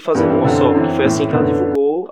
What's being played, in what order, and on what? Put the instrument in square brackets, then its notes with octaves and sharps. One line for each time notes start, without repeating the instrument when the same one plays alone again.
[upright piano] G2 E3 B3
C4
F#2 D3
F#2 E3 C4
A2 E3
F#2 D3 B3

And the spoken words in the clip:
fazendo uma só. Que foi assim que ela divulgou